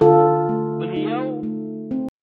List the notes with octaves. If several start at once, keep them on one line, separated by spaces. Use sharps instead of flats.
D3 F4 A4
A3
D#4
A3
C4